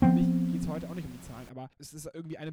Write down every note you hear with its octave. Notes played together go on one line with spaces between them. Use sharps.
F3 B3 C4